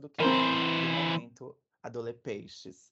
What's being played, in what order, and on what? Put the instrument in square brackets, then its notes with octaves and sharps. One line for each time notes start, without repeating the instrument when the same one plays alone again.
[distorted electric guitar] E3 C5 [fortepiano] C4 A#4